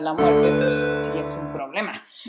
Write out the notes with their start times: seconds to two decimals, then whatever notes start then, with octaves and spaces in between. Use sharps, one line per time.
0.18 D2 D3 A3 A4
0.43 B4
0.61 C5
0.67 B4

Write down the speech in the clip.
la muerte, pues sí es un problema,